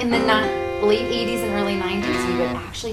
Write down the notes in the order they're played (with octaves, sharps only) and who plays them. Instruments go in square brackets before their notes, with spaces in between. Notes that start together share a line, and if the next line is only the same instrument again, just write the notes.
[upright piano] E2 G3 C4 [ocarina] C5
[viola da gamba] F4 [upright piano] G4
[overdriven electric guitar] B2 [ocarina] F#4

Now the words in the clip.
in the ni- late 80s and early 90s, you would actually